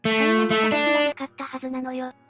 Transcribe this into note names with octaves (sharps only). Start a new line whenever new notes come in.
A3
A3
D4